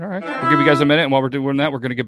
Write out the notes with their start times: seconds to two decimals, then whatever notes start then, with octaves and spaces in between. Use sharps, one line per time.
0.21 E3
0.26 D4
0.31 C4
0.36 E3
0.41 E4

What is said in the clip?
All right. We'll give you guys a minute, and while we're doing that, we're going to get